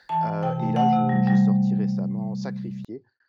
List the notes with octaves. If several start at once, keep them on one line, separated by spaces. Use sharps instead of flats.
E3 A5
E3
C3 G5
A3
A3 F#5
C3
G3
G3